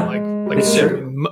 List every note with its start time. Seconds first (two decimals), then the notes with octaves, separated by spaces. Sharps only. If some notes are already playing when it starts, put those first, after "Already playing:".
Already playing: G#3
0.46 G3
0.56 G#3
0.65 A#3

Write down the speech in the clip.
And like like it's said, true.